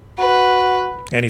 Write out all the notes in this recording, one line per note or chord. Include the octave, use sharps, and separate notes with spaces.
F#4 B4